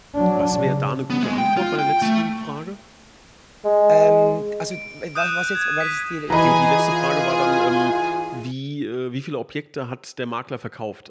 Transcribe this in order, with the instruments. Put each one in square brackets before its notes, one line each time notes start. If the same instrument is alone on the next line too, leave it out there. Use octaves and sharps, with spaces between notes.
[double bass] F#3 D4
C#3
[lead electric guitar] B3
G#3
G5
F4
G5
A3
[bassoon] G#3
[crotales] D7
D#6 F#6 G6 D#7 E7
G#6
B6 D#7
[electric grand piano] E3 D#5 [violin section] G#4 G#5 [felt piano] A#5 B5
[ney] F4